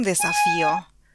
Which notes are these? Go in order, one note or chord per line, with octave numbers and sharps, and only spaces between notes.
G#5